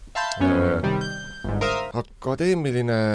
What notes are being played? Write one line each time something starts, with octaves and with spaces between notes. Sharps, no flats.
E5 F5 A5 B5 C6 G6
F#2 B3 C#4
C3 D#3 G3
G6
G1 G#2
A#4 C5 E5 F5 D#6 F6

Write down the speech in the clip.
äh, akadeemiline